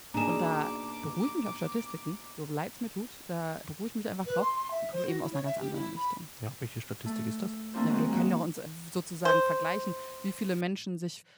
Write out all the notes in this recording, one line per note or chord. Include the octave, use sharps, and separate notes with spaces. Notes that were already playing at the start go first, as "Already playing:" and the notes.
B2 A#3 D4 D#4 G#4 A#5 D6 E7
B4
C6
C6
E5
C5
F#4
E4
C#5
E5
G4
E4
B5
A3
A3 A#3 C4 D4 F4 C5
D#3 F#3 G#3 C4
G#3 A#3 F#4
C5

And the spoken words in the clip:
und da beruhige ich mich auf Statistiken, so leid es mir tut, da beruhige ich mich einfach drauf, kommen eben aus einer ganz anderen Richtung. Ja, welche Statistik ist das? Na, wir können doch uns sozusagen vergleichen, wie viele Menschen sich